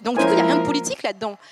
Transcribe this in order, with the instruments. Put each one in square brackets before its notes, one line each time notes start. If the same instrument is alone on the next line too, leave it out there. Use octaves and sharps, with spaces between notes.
[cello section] F3 G#3 A#3 [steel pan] C#4 C5 G#5 [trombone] E4 [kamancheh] A#4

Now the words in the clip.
donc du coup, il y a rien de politique là-dedans.